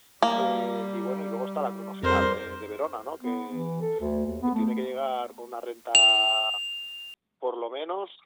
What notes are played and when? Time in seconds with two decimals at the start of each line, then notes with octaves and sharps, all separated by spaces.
0.22 G3 A#3
2.03 F2 G3 A#4 C5
3.22 B3
3.55 E3
3.82 A4
4.01 D2
4.26 D#2
4.42 B3
4.54 A3
5.95 F7